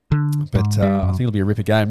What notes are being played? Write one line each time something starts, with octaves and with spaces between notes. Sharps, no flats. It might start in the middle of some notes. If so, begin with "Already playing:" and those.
D3
G#2
G3
F#2